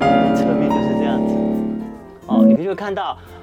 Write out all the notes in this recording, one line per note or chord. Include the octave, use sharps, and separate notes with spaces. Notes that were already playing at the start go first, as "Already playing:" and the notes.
D1 C#3 D5 F5
A#5
E3 A3 B3 C#5